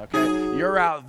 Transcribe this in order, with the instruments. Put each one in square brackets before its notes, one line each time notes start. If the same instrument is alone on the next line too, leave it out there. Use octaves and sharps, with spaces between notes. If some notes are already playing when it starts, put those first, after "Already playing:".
[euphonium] F#3 [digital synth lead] D#4 [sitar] G#4